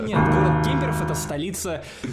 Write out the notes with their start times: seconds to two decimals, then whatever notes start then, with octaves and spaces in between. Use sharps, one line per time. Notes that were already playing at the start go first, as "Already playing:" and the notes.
0.13 G#1 D#2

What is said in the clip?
Нет, город Кемперов– это столица